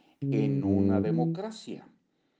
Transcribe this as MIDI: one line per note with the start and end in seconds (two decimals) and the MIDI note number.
0.22 0.61 49
0.63 1.03 43
1.05 1.31 52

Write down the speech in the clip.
en una democracia,